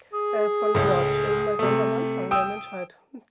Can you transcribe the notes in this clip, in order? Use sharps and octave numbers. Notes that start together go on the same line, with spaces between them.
G#4
C#2 A2
C3 A3
G5 D#6 E6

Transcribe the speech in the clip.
Äh, von, ja, ich denke mal ganz am Anfang der Menschheit